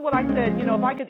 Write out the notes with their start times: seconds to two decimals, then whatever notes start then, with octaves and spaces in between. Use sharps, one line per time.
0.13 C#2 C#3 A#3 C#4
0.29 G#3 C4
0.45 F3 G#3
0.62 G#3 C4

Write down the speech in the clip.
what I said, you know, if I could,